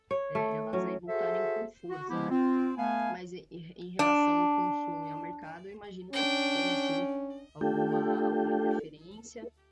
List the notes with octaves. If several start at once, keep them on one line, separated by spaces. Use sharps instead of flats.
C#5
A3
F#3 C#4
F#4 G#4 A4 C5 E5
F#4
F3 G#3 B3 E4 G4
C4 F4
A3 B3 F5 G#5
D4
C#4 D4 G5
A3 D4 F4 G4 A4 G5